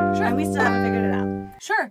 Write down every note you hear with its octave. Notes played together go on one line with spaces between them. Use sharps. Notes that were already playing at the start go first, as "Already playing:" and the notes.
Already playing: G2 F4
A4
G4